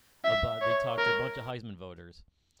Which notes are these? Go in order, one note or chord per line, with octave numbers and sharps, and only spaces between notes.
E5
C#5
A#4